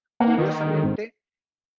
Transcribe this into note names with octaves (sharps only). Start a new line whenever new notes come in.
A#3 C4 B4 F#5
D#3 B4
D3 G#3
G#2 C4